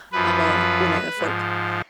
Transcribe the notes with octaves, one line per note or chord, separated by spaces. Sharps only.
F#2 F3 B4
G#2 F3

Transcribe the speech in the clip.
aber ohne Erfolg.